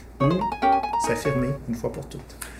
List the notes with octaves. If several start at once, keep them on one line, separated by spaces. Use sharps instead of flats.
D#4 G#4 C#5
C5
A#5
G#5
C#4 G4 A#4 G5
G#5
G#5
A#5
D#4 A#4 G#5
C#5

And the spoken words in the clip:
ou s'affirmer une fois pour toutes.